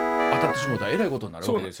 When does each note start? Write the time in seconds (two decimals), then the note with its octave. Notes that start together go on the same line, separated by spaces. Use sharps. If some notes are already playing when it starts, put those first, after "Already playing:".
Already playing: B3 E4 G#4
0.19 D5
0.48 C#5
0.76 B4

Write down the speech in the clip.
当たってしまったらえらいことになるわけです。